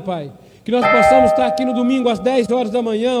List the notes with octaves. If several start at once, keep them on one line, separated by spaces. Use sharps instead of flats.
D#5 G5 A5 E6 C7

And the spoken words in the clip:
Pai. Que nós possamos estar aqui no domingo às 10 horas da manhã